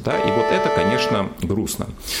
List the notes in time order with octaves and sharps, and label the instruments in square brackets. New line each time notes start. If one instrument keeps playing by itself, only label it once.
[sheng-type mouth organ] A4 D5 E5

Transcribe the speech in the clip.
Да? И вот это, конечно, грустно.